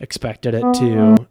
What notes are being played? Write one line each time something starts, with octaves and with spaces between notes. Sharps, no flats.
B3
A3